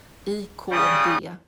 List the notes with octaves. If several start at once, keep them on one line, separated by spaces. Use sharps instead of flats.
C#3 G3 D5 D#6